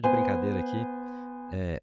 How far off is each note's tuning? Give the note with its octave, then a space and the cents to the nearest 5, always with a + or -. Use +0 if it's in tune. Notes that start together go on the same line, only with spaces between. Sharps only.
B3 +0 C5 -20 G#5 -20